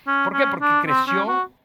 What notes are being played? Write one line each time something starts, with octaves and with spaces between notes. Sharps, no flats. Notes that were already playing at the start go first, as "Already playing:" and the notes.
C#4
C#4
D4
C4
C#4
F#4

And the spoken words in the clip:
¿Por qué? Porque creció